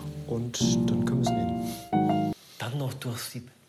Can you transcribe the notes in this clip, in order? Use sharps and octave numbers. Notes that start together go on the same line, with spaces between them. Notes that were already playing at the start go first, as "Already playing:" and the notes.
Already playing: D#2 D3 G3
C2 A#2 F3
F5
G#2 D#3 F#3 F#5
F5